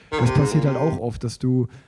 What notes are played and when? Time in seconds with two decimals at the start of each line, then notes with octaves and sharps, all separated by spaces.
0.12 D#3
0.19 A#2
0.25 C3
0.38 G#2
0.51 A#2
0.64 C3